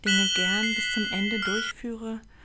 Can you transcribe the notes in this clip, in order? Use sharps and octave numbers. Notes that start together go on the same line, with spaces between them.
F#6 B6 E7 F#7 G7
C7
F6 F#6